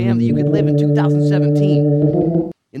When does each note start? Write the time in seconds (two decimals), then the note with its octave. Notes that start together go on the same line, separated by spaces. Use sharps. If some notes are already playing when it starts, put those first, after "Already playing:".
Already playing: A#2
0.29 D3
0.47 D#3
0.59 D3
2.02 D#3
2.13 F3
2.21 E3
2.35 F3